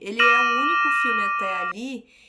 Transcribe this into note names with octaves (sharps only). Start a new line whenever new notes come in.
D6 F6 A#6 D#7 E7 F#7